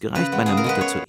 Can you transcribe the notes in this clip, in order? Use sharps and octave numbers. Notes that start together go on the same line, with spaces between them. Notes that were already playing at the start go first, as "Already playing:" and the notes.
C#3 B4
G#3 B3
C#3 G#4
A#4
G#3 B3 B4
C#5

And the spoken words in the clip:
gereicht meiner Mutter zur